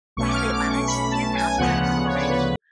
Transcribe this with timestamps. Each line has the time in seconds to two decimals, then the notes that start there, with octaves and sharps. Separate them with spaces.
0.17 B1 B2 A3 C#4 C#6
0.28 D6
0.34 F6
0.53 D6
0.70 C#6
0.88 B5
1.11 A5
1.35 G#5
1.58 D2 C#3 F3 B3 F#5
1.82 F#5
2.05 C#5
2.15 D5
2.22 C#5
2.30 B4